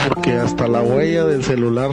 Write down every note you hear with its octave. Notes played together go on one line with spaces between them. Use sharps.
F3
D4
G#3
G3
G4